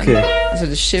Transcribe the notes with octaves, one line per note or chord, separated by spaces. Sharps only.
G#4
E5
A#4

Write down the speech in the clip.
okay. Also das Schiff.